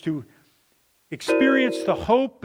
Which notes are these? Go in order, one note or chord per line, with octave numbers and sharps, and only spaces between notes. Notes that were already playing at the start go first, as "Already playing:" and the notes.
E4 F#4 A#4 C5 D5 D#7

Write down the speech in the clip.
to experience the hope